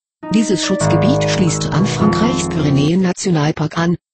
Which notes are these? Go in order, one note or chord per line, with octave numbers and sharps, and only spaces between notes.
D#4
B6
D5
G#1
D#7
E6
B2
F2
C4
C4